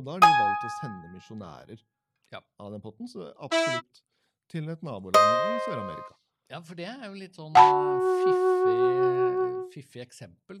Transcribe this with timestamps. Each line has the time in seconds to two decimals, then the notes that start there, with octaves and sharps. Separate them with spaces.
0.22 G#5 D#6
3.51 E4
5.14 C5 D#5
7.55 F#4 F#5 A5 B5